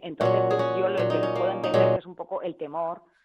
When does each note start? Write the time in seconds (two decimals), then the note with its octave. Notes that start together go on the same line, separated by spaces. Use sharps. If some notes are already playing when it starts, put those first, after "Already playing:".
0.21 A#2 F#3 C#4 F#4
0.51 G#4
0.59 C#4 F#4
0.97 A#2 F#3
1.10 D#4
1.23 C#4
1.35 A#3
1.64 D#4
1.74 A#2 F#3 G#3 C#4